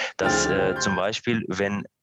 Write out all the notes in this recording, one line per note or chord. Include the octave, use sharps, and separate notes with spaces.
D2 C#3 F3 G5 F6 A6
G4
C6 G6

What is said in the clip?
dass äh, zum Beispiel, wenn